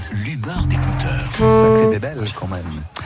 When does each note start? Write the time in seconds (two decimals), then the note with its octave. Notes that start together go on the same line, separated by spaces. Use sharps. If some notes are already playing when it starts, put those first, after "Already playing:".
0.56 F1 D4
1.39 E1 A3